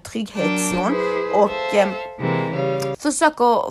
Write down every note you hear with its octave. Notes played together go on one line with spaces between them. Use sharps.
F#3 D4 A#4 G5 A5 D6
E4 G#4 B4 C5
A4 C5 E5 F5
C3 E3 G#3 A#3 C4
C#3 G3 C#5 F5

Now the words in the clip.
trygghetszon och eh, försöker,